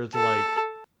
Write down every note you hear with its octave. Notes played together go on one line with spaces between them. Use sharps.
A4